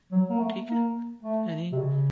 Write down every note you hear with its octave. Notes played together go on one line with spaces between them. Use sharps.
F#3
A#3
A3
A#3
A3
C3
C#3